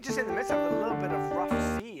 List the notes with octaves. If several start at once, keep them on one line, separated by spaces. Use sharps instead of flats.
A3
G4
D4
A3
D3
G4
D4
D#2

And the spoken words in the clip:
just in the midst of a little bit of rough sea